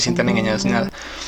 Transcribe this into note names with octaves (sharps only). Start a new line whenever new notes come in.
F3
G3
G3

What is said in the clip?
sientan engañados ni nada.